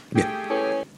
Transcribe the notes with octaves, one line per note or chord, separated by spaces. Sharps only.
A3 G4 G#4 G5
C#4 E4 A4 B4